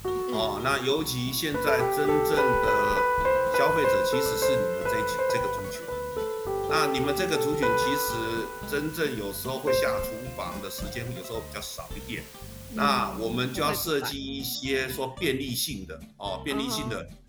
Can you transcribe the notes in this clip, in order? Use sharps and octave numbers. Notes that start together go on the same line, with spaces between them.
F#4
B4
A4
G4
G4
A4
B4
B4
B4
C5
B4
C5
A4
C5
B4
C5
B4
B4
B4
A4
G4
A4
G4
G4
A4
B4
C5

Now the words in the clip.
嗯哦，那尤其现在真正的消费者其实是你们这群这个族群。那你们这个族群其实真正有时候会下厨房的时间，有时候比较少一点。那我们就要设计一些说便利性的哦，便利性的。